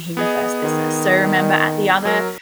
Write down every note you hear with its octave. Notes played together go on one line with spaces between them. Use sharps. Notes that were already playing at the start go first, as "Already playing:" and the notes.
B3 G#4 D#5
D#3
F#3 A#4